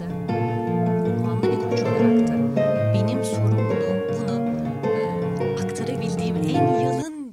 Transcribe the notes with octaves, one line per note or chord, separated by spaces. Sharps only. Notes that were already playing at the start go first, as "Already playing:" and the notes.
Already playing: F2
C#3
A#2 F4 A4
A#2
F3
A3
A#2
A3
A3 F#4 A#4
A#2
A#4 C#5
A3 A4 C5
A#3 A#4 C#5
D#2
C#3
A3 C5 D#5
A2
A3
A3
A2
A3
C5
F#2 A#4 C#5
F#2
C#3
A#3
D#2
C#3
A3 A4 C5
F2
C#3
F#2 F#4 A#4
F#2
C#3
F2
F2
D#3
C3 F4 A4
C3